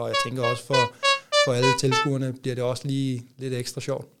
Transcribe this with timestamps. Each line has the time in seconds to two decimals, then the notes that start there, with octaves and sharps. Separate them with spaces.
0.13 C#5
0.43 C#5
0.73 B4
1.03 C#5
1.33 D5
1.62 B4
1.92 A4